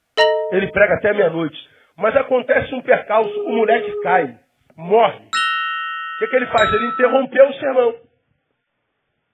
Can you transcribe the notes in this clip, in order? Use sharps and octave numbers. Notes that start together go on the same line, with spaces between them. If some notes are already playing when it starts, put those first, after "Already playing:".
A4 D#5 A#5 A#6 F#7
G#4
E6 F#6 A#6 E7 F7 G7
E6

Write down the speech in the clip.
Ele prega até meia-noite. Mas acontece um percalço, o moleque cai, morre. O que, que ele faz? Ele interrompeu o sermão.